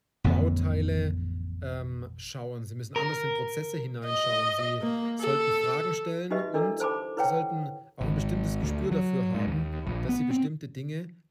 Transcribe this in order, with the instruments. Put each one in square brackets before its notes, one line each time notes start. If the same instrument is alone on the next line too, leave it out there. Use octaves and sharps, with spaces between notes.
[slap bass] A1 F2 D3 B3
[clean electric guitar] A#4
[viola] D#5
A#3
A4
[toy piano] D#4 F#4 G4 B4 D#5 E5
D4 E4 A4 A#4 D5
C5 A5 B5 D6
E4 B4 C#5 F#5 G5
[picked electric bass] G#1
D2
F#3
G#2
D#2
A#1
B3
C4